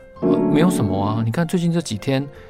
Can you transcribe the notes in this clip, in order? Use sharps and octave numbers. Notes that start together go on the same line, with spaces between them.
D3 F#3 A3 A#3 C#4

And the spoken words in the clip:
呃，没有什么啊。你看最近这几天，